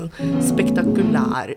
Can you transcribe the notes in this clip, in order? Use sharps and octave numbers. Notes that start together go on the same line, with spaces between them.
E2 C#3 F#3 C#4
B3
A3 C#4
A2 F#3 G#3 B3
A3
A3